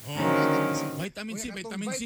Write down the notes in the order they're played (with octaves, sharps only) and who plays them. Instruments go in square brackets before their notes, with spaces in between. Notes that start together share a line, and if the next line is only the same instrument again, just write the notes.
[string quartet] D3 D#3 F3 F#3 A#3 C#4